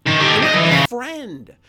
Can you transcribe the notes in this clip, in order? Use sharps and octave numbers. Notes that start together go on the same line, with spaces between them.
D#3
G4 A4
D#5
E3
C#3